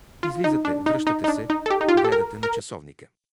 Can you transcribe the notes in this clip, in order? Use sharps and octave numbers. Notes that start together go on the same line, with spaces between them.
F4
D#4
D4
D#4
D#4
D#4
D4
D#4
A4
G4
D#4
F4
G4
A4
A#4
A#4